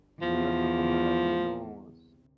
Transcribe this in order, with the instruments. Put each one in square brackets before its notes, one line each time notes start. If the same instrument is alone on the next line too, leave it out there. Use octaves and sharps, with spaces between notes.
[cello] E2 [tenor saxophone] F3